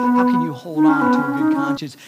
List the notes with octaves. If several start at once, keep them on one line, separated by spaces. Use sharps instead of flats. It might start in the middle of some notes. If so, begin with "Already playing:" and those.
Already playing: B3
D#4
C#4
B3
C#4
D#4
C#4